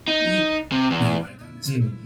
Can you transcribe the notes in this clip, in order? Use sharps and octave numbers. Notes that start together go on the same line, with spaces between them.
D#4
C3
E2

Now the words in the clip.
に恵まれたんですけど、